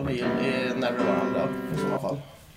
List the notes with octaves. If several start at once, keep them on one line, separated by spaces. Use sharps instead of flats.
A#1 A#2 G3 B3 D#4
B2 G3 C4
D3 G3